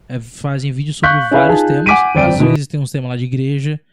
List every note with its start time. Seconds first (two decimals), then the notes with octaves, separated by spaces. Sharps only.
1.03 F5 C#6 F#6 G6 B6
1.31 C#4 E4 G#4 B4 F5
1.48 D#4 F4 G#4 A5
1.86 F#5 G#5 D6 B6 D7 D#7
2.15 G1 F2 C4 D5 G5 D7
2.40 B2 E3 B3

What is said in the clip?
É, fazem vídeos sobre vários temas. Às vezes tem uns temas lá de igreja,